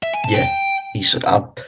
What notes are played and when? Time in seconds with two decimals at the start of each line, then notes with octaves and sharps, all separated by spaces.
0.03 E5
0.13 G#5
0.24 A5
0.35 G5